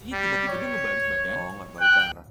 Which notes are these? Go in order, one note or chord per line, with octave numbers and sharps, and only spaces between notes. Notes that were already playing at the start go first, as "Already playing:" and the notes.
G3
C#5
G5 F#6